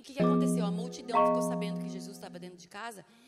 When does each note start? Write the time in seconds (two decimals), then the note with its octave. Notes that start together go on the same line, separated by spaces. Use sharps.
0.20 F3 B3 G#4 D#5 D6
1.14 G#4 D#5 F5 A#5 C#6